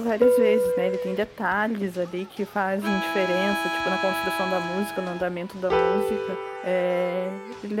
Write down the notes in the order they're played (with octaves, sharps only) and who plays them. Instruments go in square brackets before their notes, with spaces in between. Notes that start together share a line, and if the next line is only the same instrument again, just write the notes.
[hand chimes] B4
[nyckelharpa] E4 G#5
[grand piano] G4 A4 B4